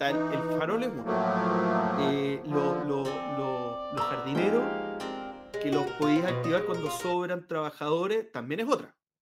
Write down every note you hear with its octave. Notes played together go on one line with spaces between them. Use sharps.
E3 D#4
A#3
A2 F3 F#3 A3 A#3
D3 F3
C4 A4 D5 G#5
A3 B3 A#5 E6
F3 G#3 A#3 D#4 G4 F5 G5
C4 D4 A#4
G#3
F#4
A#4
F4
C4
B2
D#5
G#3
A#4
F4
A#4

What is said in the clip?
El farol es una. Eh, los jardineros que los podéis activar cuando sobran trabajadores, también es otra.